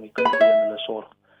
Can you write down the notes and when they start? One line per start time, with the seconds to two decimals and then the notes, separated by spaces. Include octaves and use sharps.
0.18 B4
0.25 B5
0.33 C#5
0.41 E5